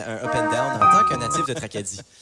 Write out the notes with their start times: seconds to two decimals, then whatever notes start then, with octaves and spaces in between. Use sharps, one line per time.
0.25 A#3 D#4
0.82 F#3 G5 D#6
1.06 D2